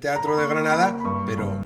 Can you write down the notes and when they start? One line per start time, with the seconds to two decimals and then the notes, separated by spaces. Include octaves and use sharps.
0.16 A#5
0.27 B5
0.38 A#3 C#6
0.71 A#3 B5
1.00 B5
1.05 G2 C#6
1.38 G2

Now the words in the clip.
Teatro de Granada, pero